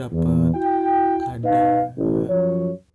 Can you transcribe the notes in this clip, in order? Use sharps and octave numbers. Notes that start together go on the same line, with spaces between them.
E2
E4 F#4 G5
D#4 B4 D#5 F5
A1
F#2 F3 C#5